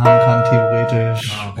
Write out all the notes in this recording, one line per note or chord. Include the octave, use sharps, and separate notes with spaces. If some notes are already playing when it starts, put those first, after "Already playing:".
A#4 E5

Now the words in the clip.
haben kann, theoretisch, Ah, okay.